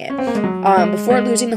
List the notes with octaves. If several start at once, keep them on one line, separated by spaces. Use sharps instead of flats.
C#4
C4
A#3
G#3
F#3
G#3
G#3